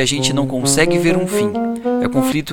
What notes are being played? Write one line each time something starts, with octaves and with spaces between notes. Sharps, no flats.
C3
C#3
F3
F#3
G#3
A#3
B3
C4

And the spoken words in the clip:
a gente não consegue ver um fim, é conflito